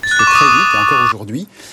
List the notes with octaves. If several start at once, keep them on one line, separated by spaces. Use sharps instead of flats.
A6
F#6
D6
C#6
D#6